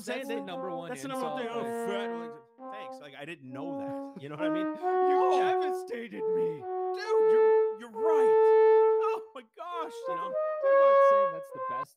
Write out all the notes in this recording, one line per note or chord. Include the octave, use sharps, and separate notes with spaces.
C#4
C4
C4
A#3
C4
C#4
D#4
F#4
A4
F#4
A4
A4
A#4
C5
D#5
C#5
C5